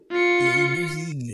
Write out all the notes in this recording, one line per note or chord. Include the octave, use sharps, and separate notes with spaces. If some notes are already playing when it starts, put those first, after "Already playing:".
F4 C#7